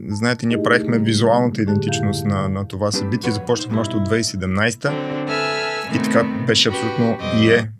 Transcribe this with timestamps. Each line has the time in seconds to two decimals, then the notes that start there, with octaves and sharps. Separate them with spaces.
0.11 A5
0.50 A3 D#4 E4 G4 G#4 D#5
0.86 C#3 G3 A3 A#3
1.67 A2 D3 G4 G#4 A5 F#6
1.88 F#2 D3 E4 F5 G6
2.15 D3
2.93 G3 A3 C4 D4 G4 B4
3.23 F2 F#4 B4 C#5 B5
3.55 D#4 C5
3.70 G2 B2 D#4 E4
4.84 D3 F#3 C4 D4
5.29 A4 B4 E5 G#5 E6 F6
5.87 C3 D#3 A3 B3 C4
6.67 C#4 F#4 G4 B4
7.19 F2 B2 G3 C4 D#5 D6